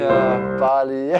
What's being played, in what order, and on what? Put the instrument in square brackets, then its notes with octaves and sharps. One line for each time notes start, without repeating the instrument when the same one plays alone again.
[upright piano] C2 [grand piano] C5